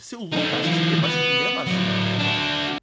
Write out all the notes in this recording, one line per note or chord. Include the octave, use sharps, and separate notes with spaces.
A3 D#4
E3 F4
B3
A2 F#3
D4 F#4